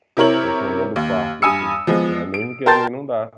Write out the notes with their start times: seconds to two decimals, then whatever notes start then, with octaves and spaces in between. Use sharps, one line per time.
0.17 C3 E4 A#4 C#5 F#7
0.96 D#2
1.42 G2 G#5 D#6 E6 C#7
1.87 F3 G#3 B3
2.34 D7
2.66 A#4 G5 A5 C6 G6 A6